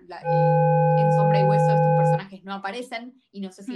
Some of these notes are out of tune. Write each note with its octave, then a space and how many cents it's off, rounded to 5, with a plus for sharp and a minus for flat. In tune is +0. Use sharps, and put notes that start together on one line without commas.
D#3 -15 C5 -45 G#5 +0